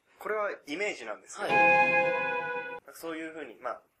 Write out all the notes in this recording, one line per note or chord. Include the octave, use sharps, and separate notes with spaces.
C5 G#5
B4